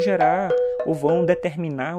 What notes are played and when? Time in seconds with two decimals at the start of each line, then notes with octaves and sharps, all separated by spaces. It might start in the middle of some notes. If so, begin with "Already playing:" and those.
Already playing: B4
0.21 F#5
0.50 B4
0.80 D#5
1.09 B4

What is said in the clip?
gerar ou vão determinar